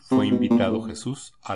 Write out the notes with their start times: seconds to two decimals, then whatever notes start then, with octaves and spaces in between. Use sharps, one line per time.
0.11 C3
0.31 B2
0.50 A#2
0.70 A2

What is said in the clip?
fue invitado Jesús a